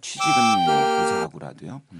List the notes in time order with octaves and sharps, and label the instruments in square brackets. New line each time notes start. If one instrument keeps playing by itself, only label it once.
[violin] G5 [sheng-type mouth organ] D6 E6
[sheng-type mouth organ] A#3 G4 F6